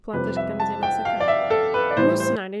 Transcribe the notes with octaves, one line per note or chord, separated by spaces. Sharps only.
F2 C3 G3 B4
E5
A5
G5
F5
D5
E5
A4
B4
D5
A2 E3 G3 C5
C5